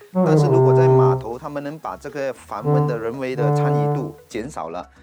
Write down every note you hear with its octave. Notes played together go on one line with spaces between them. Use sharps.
F#3
D#3
D3
C3
D3
D3